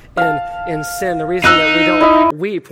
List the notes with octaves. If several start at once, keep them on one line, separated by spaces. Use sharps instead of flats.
F5 A5
D#4 E6 F#6 D#7
E4 D#5 E5